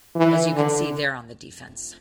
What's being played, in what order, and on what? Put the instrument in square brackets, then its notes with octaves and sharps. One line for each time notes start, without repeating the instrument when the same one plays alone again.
[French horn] E3
D3